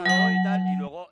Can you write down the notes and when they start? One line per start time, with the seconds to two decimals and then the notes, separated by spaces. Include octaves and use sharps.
0.06 F#3 F#5